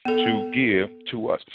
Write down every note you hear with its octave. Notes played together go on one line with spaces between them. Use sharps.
B3 A4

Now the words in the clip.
to give to us.